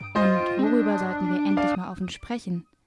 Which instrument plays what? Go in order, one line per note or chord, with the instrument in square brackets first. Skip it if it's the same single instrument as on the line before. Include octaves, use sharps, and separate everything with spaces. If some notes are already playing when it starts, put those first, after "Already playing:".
[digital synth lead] F4 [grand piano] C5 D#5
[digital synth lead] C4
D4
[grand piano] D5 F5